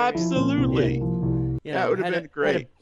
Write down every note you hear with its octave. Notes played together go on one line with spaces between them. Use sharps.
F3 E4
A#2 C#4
C2 C4
C2 A#3
F3
C2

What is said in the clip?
Absolutely. You that know, would have been a- great.